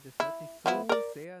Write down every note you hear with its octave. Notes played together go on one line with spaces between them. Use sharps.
E4
F3 B3 E4
A#4 D5